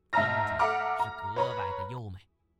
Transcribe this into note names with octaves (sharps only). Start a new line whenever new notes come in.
G#2 E5 A5 A#5 F6 A#6
A4 E5 F#5 A#5 D6 F6
A#5
B4 C#5 A#5 B5